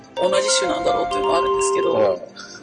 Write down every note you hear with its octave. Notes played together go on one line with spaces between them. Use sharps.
C5 A#5
C6
C5
F6
F5
F5 D6
G4 C6
A#5
G4 C6
C6
G4
A#4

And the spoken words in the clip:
同じ種なんだろうっていうのはあるんですけど、うん。うん。対